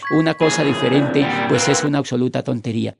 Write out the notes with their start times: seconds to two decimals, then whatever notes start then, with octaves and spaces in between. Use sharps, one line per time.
0.03 C#6 G#6 B6
0.43 C#2 E3 G#4
0.94 C4 D4 D5
1.22 D2 A#2 G3 F#5
1.55 A#3 C4 B4 F#6